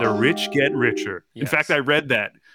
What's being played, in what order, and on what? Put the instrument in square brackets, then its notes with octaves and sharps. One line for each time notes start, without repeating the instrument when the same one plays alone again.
[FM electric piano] G#3 D#4 F#4 G4 F5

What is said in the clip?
the rich get richer. In fact, I read that